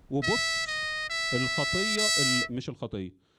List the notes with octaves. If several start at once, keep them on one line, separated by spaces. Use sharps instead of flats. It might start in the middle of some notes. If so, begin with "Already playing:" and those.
E5
D#5
E5
E5